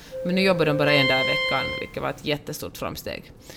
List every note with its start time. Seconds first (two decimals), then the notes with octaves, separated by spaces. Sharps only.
0.12 C5
0.88 C6